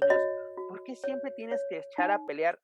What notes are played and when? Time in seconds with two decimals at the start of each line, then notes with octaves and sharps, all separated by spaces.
0.02 C#5
0.10 F#4 D#5
0.57 F#4
1.04 C#5
1.51 C#5
1.98 D#4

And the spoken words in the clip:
Unidos, ¿por qué siempre tienes que echar a pelear